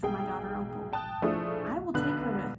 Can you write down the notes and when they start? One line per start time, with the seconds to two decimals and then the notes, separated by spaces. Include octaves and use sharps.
0.03 B1 G#4 G5
0.93 G5 A5 D#6 F#6
1.22 F3 A3 D4 E4 G#4 D#6
1.94 B1 D3 B3 F#6